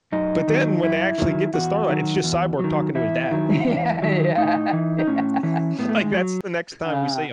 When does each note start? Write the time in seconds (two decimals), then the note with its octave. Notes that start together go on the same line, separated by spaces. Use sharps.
0.12 F#2 D#4
0.48 D#3 F#3
0.83 F#2 E4
1.18 D#3 F#3
1.54 E2 F#4
1.88 D#3 F#3
2.24 E2
2.59 D#3 F#3
2.95 E2 E4
3.31 D#3 F#3
3.67 E2
4.02 D#3 F#3
4.37 A2 D#4
4.73 E3
4.99 D#4
5.07 A2 C#4
5.43 E3 C#4
5.79 A2 B3
5.89 A3
5.97 G#3
6.15 F#3